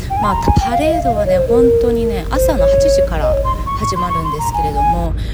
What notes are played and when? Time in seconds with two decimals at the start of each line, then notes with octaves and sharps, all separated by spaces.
0.10 G5
0.17 G#5
0.23 C6
0.31 A#5
0.46 G#5
0.60 G5
0.71 F5
0.82 D#5
0.93 F5
1.04 F5
1.15 D#5
1.26 C#5
1.37 C5
1.48 A#4
2.35 C5
2.57 C#5
3.22 D#5
3.33 C#5
3.44 C6
3.66 C#6
3.81 C#6
3.96 C6
4.10 C#6
4.24 C6
4.39 A#5
4.54 G#5
4.76 G#5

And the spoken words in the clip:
まあ、パレードはね本当にね朝の8時から 始まるんですけれども